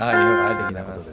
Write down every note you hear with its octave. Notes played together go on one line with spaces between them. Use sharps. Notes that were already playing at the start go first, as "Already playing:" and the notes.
F4 C5 G5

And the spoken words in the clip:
はい、はい、ありがとうございま素敵なことでね。